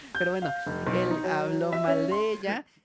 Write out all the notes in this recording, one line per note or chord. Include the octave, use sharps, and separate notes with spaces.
G6
F5
F1
B1
D#4
F#3
E5
C#4
C6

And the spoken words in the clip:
Pero bueno, él habló mal de ella